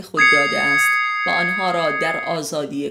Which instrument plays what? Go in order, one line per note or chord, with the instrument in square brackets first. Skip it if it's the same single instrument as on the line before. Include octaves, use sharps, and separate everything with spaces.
[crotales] D#6 G#6 C7 C#7